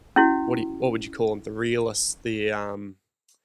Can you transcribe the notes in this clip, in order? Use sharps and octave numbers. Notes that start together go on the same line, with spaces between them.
C#4 E4 F#4